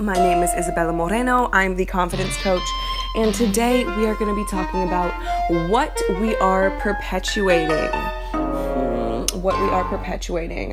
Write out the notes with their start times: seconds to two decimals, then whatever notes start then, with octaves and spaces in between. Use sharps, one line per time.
0.15 E4 E5 F5
2.12 C#2
2.24 D4
2.57 C6
3.23 G2
3.69 C5
3.86 F4
4.08 C6
4.53 D#4
4.73 A5
4.86 D#4
5.00 F4
5.26 F5
5.51 C5
5.96 A#4
6.14 F#4
6.27 C5
6.62 D4
6.80 G#5
7.28 A6
7.50 F#4
7.69 D#5
7.93 A5
8.34 F2 C#3 D#4
9.51 F#2 D4 G4 A4 C6